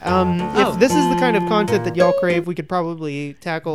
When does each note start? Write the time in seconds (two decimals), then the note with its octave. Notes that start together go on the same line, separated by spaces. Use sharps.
0.07 F2
0.39 D2
0.90 F3
1.68 A#2
2.00 C#5
2.30 F4